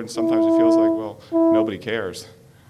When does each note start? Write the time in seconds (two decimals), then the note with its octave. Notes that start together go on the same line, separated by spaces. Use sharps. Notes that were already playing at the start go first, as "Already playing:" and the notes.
0.17 E4
1.33 E4